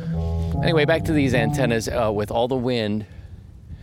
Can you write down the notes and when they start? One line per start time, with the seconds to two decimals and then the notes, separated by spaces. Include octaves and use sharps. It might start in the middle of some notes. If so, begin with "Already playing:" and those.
Already playing: E3
0.14 E2
0.54 C#3
0.93 G2
1.34 D3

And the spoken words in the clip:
Anyway, back to these antennas uh, with all the wind.